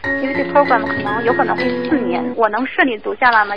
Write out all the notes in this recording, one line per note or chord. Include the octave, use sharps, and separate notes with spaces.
C#4 A#6
C7
F3 B6
C#4 B6
A#6
C3
G#6
F3 A#6
B3 B6
B3